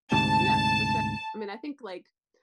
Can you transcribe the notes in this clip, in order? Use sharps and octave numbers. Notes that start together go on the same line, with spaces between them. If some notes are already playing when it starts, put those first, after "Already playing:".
D2 G#2 C3 A5